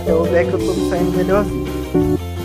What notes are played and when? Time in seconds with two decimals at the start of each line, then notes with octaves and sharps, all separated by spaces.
0.06 A2 F#3 A4 D5
0.30 F#4 B4
0.54 E4 A4
0.77 D4 F#4
1.00 F#2 E3 D4 F#4
1.94 A2 E3 D4 F#4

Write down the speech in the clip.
Que é o deck que eu tô me saindo melhorzinho.